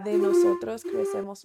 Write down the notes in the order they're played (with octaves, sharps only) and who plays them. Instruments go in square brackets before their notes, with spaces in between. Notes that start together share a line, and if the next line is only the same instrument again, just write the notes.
[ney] F4
G4
F4
F4
G4